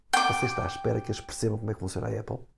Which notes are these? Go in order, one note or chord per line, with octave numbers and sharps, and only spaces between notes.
G5 D6